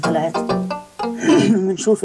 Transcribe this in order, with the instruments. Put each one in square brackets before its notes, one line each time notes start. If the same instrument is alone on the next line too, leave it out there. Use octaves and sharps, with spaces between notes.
[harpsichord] C#2 A#2 D#3 F3 F5 C#6
A#3 D#4 F4 G4
C#2 F#2 C3 D5 G5
D4
A#3 G#4
D4 E4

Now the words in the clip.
طلعت. بنشوف